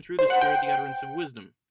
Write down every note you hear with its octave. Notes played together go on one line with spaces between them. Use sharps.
C5
F#5
G5